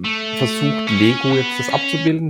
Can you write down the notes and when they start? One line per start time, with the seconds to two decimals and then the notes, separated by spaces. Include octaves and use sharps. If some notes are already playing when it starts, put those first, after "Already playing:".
0.04 A3
0.87 C#4
1.30 B3
1.70 C#4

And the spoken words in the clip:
versucht Lego jetzt das abzubilden.